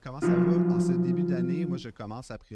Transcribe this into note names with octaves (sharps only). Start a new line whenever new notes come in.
F3 F#3 D#4 F4